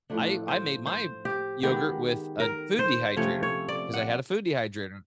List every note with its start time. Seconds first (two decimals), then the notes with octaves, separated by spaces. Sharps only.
0.10 A2 F3 A3 D4
0.48 C5
0.87 C5
1.25 G4
1.63 D#3 G#3 B3 G4
2.40 A#4
2.79 C5
3.16 C3 F3 A3 C#4 C#5
3.43 C#5
3.69 D5
3.94 F#5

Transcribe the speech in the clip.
I I made my yogurt with a food dehydrator because I had a food dehydrator.